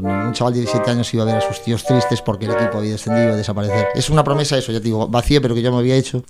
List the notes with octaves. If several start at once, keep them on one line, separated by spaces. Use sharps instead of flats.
D4 F4 A4
D#4 G4 C5
G4 A#4 D5 G5
B4 D5 F#5
C#4 F#4 A#4 D5
A4 D5 F#5
B4 D5 F#5
D#4 G#4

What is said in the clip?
Ningún chaval de 17 años iba a ver a sus tíos tristes porque el equipo había descendido y iba a desaparecer. Es una promesa eso, ya te digo, vacía, pero que yo me había hecho.